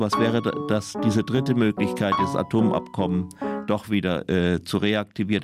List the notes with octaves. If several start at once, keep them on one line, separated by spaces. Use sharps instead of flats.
G#3 D4 C#6
D3
G#3 D4
C#3
F#3 B3
C#6
C#3 B5
F#3 B3
D3
G#3 C#4